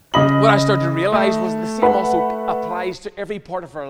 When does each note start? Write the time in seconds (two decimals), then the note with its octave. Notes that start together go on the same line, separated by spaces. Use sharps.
0.14 C#3 D#5 B5 F#7
1.12 A3
1.82 B4 F#5 B5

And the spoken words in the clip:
what I started to realize was the same also applies to every part of our